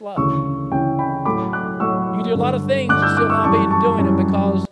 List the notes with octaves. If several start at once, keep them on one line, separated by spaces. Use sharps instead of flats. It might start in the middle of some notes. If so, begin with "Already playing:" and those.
D2 C#3 E3 C#6 E6
D2 C#3 E3 G5
G5 B5
A2 F#3 A3 B5 D6
D6 F#6
A2 F#3 A3 C#6 E6
G2 D3 A3
G2 D3 A3 D6 F#6
E6 G6
D6 F#6
C#6 E6
F#2 E3 G3 A5 C#6
A5 C#6
F#2 E3 G3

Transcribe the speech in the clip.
love. You can do a lot of things and still not be doing it because